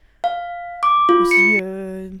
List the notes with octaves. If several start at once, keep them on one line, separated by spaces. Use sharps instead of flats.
F5
D6
F4
C#7